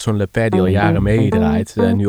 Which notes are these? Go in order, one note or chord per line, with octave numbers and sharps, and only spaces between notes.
F#3
F#2
E3
B1
C3
A3
A#3